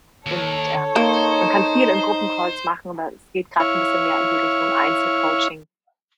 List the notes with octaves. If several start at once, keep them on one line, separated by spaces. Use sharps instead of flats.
D#2 A4 C#5
A#3 D#4 C5
E4 C#5 F5